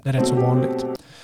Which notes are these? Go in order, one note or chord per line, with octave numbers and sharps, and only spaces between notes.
B2 F#3 A3 C4
G4
C4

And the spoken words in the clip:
Det är rätt så vanligt.